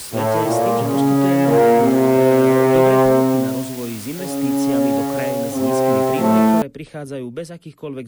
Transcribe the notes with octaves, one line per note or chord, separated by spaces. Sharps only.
A2
A#2
C#3
A#2 A#3
C3 C4
C#3 C#4
C3 C4
A2 A3